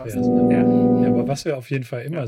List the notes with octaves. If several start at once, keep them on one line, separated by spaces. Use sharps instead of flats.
A#1 A#2 G3 B3